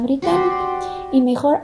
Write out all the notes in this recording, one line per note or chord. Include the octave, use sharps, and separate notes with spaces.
F#4 G4 D5 C6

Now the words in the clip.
Británica y Mejor